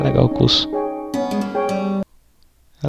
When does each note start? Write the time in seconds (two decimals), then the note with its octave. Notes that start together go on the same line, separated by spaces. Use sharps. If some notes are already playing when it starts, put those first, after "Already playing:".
Already playing: D#4 G#4 C#5 G5
0.31 C#4
0.73 G#4 C#5 G5
1.14 B3 C#4
1.31 G#3
1.41 A#3
1.55 G#4 C#5 G5
1.69 G3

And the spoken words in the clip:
legal o curso. É